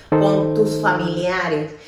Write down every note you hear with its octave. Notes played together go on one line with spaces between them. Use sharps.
D#3 D#4 A4 C5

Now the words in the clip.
con tus familiares.